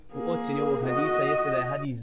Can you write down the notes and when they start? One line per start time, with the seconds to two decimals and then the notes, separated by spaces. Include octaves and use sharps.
0.14 A#3 G#4
0.86 F#4 D#5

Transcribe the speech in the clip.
u ocjeni ovog hadisa jeste da je hadis